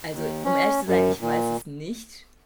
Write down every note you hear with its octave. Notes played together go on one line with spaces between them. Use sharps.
D#2
C#4
F#2
A#2